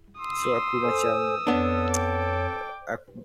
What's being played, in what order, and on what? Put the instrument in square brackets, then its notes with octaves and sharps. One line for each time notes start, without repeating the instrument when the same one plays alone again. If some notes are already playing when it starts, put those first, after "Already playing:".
[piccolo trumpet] C6 [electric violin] D#6 E6
[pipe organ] A4 C5 G#5
[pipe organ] F2 C#5 [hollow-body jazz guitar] B3 D4 [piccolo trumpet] A4
[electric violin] G5 D6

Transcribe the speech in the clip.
So aku macam uh, aku,